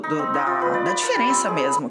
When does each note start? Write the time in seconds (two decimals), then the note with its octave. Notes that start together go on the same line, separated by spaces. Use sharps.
0.03 D#4
0.19 C4
0.34 D#4
0.47 F4
0.61 B4
0.74 D5
0.86 B5
1.03 A#4
1.16 G3
1.29 C4
1.48 G#4
1.64 B5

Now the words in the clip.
do, da, da diferença mesmo,